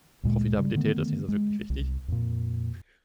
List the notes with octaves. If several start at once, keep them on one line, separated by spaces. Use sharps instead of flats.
D2 A#2 G#3
C#3 G3
D3 D#3 A3 B3
G#3
C2
F2 A#2